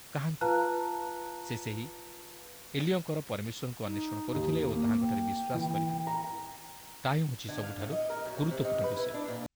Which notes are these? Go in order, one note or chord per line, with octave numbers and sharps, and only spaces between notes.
F4 B4 F5 A5 A#5 F#6
D#4
D#2
A#3
G5
E3
A#5
D3
F5
A2
D#5
A#4
F#2
C3
D#3
B4
E4
D4
A#2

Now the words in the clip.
କାହାନ୍ତି? ସେ ସେହି ଏଲିଓଙ୍କର ପରମେଶ୍ୱରଙ୍କୁ ଅନ୍ୱେଷଣ କରୁଥିଲେ ଓ ତାହାଙ୍କଠାରେ ବିଶ୍ୱାସ କରିଥିଲେ। ତାହା ହେଉଛି ସବୁଠାରୁ ଗୁରୁତ୍ୱପୂର୍ଣ୍ଣ ବିଷୟ।